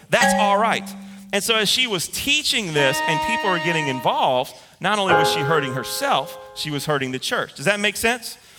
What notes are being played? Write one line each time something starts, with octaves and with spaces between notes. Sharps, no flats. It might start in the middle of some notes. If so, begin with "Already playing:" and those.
G3 C#5 G#5 G#6
D#4 A#5
G#4 C5 D6 F6 F#6